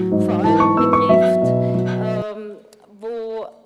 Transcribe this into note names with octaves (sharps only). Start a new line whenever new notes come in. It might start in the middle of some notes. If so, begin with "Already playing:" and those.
Already playing: A2 F#3
G#2
E3 A5
C#6
B3 E6
C#6
F#3 E5
B2
F#3